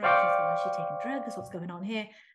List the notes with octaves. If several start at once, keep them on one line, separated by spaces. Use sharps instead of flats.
C5 D5 F5 G5 C#6 D6